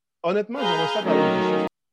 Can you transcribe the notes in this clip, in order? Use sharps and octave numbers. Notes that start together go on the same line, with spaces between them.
G#4 B4 F5 G#5 A#5 G6
D#3 F#3 A3 A#3 C#4 D#4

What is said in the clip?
honnêtement, j'aimerais ça battle Vicious.